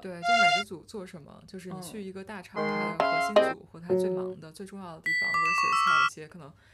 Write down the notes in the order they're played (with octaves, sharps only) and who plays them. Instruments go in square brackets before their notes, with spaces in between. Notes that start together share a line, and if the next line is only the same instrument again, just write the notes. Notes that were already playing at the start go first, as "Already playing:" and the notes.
[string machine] F5
[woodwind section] D#3 G#3 C6
[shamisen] C#3 [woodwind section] E5 F5 C6
[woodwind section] C2 C4 [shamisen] G#4 D#5
[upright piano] F#3
[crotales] B6
D6
E7
C#6
E6
F6